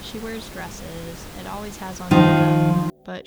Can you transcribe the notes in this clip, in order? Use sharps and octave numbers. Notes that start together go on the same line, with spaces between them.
D#3 F3 D#4